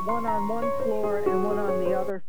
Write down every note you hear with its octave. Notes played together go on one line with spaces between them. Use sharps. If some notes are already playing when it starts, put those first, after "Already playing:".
Already playing: C#6
C6
A#5
C#5
C5
G#4
F#4
G#4
C#5
C5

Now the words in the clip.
one on one floor and one on the other